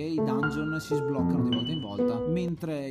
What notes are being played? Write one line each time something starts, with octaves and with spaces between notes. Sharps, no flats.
A3
F6
A4
F2
B2
F#7
B3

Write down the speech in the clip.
i dungeon si sbloccano di volta in volta mentre